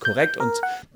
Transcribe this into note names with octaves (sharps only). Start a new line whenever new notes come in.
G6
A#4
F#5